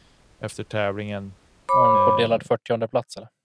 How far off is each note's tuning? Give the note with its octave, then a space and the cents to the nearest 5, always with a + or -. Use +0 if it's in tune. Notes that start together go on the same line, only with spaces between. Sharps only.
C#5 -40 B5 +0 D6 +0